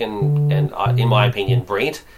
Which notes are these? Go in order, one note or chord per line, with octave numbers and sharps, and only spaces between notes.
D3
B2
B2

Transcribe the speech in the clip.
and and uh, in my opinion brilliant.